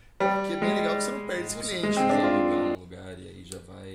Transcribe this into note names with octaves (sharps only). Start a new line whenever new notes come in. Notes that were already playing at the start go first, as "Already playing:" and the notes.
G3
G#3
G#3
C4
D4
F4